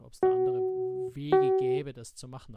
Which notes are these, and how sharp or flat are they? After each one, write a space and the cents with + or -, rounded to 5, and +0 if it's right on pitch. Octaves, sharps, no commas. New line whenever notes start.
F#4 +20
F#4 +45